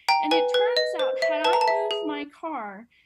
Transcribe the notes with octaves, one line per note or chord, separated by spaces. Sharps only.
G5 A#5
B4 G#5
B4
D#5
C5
E5
B4 A5
A#5
A5
E5
G#4